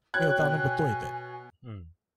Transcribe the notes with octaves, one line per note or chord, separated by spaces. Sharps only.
F#4 C#5 G5 F#6 G#6
B2
G#5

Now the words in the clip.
没有到那么对等？嗯，